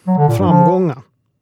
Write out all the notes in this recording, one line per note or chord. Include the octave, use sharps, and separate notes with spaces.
F#3
D3
A#2
G2
F3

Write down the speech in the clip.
Framgångar